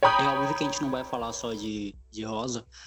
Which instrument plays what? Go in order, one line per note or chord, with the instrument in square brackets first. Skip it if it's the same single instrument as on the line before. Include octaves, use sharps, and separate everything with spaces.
[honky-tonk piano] C#5 G5 A#5 B5 D#6 G6